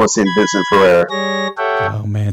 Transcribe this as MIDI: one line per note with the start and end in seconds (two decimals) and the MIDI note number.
0.26 0.86 83
0.26 0.86 92
1.10 1.47 55
1.10 1.47 68
1.10 1.47 73
1.10 1.47 94
1.58 1.87 67
1.58 1.87 69
1.58 1.87 73
1.58 1.87 76
1.58 1.87 78
1.58 1.87 79